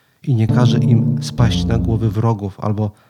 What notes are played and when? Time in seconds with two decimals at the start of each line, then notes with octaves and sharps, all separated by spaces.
0.49 A#2 D3 A3
1.39 B1 F2